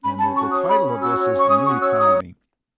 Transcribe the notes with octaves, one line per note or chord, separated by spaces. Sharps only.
C#4 B5
C#4 A5
F#4 C#6
C#5 D#6
C#4 B5
C#4
F#4 E6
C#5
C#4 C#6
C#4 D#6
F#4 C#6
C#5 E6
D#4 D#6